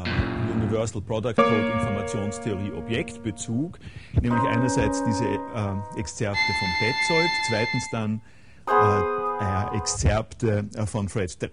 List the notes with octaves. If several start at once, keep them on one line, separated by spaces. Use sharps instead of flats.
F#2 A#2
A#3 C#5 D6
C#4 D#4 B4 C5
A5 C7
B3 G#4 C5 D#6